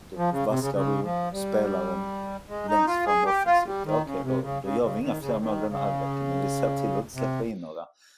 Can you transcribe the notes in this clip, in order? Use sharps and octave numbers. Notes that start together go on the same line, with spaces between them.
F3
C#3
C3
C#3
C#3
F3
G3
G#3
D#4
F4
G#4
G4
F4
G3
D#3
C#3
C3
C#3
C#3
C#3
D#3
C#3
D#3
C#3
C3